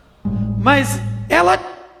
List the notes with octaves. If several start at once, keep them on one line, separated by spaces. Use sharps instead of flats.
G#1 A2 G3 G#3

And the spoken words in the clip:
Mas ela,